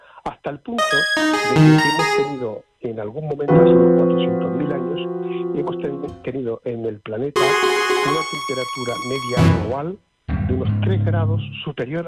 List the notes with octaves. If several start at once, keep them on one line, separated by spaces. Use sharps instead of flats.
D#5
G#6
D#4
G#4
D#3
A#5
G#4
F3 C4 F4 F#4 B4
F#4 G#4 C6
C#6
F#2 B2 E3
D1 F#2 A#2 G3
G#2 C#3